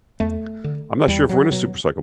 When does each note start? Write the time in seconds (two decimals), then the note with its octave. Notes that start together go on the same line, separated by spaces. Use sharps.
0.20 E2 A3
0.64 D3
1.08 E2 G3
1.29 F#3
1.51 B2 F#3